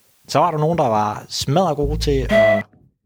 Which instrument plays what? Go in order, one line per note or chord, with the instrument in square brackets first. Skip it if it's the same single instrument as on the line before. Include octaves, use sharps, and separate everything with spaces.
[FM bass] A1
[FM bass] G#3 [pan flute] E5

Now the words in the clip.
så var der nogen, der var smadret gode til at